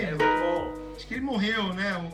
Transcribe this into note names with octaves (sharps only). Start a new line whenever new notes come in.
D#4 A#4 B4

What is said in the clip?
É, muito bom. Acho que ele morreu, né?